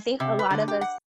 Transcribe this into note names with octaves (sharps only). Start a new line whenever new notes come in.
C3
B4
D3
G4
F#5